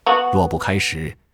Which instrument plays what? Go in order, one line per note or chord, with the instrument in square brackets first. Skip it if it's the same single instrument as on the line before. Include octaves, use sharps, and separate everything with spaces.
[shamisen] B3 F#4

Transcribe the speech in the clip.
若不开时，